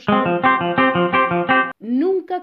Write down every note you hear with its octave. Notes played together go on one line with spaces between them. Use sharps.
G#3 C4
F3
C4 G4 C5
F3
C4 G4 C5
F3
C4 G4 C5
F3
C4 G4 C5